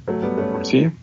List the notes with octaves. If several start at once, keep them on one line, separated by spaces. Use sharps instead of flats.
F#3 A3
G3 B3
A3 C#4